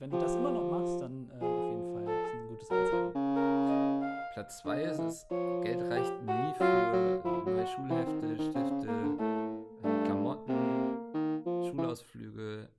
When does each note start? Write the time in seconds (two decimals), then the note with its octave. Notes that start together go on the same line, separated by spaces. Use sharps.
0.13 F3 G4
1.41 F3 G#4
2.07 A4
2.71 F#3 A#4
2.93 F3
3.15 C#3
3.36 A#4
3.68 D#5
4.02 F5
4.65 D3 D#5
4.83 D#3
4.99 E3
5.31 F3 C#5
5.96 G4
6.28 F#4
6.60 F#3 F4
6.93 F#3
7.25 F3 E4
7.46 F#3
7.57 F#4
7.90 E3 C4
8.07 D#3
8.22 D#3
8.39 D#3
8.54 C#3 C4
8.70 C#3
8.88 A#3
9.03 D3
9.19 A2 A3
9.84 G2 A3
10.49 C3 A#3
11.14 D#3
11.46 F3
11.78 E3